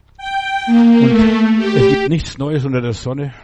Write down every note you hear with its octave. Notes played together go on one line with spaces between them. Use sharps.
G5
A#3
A3
G4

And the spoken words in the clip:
Und es gibt nichts Neues unter der Sonne.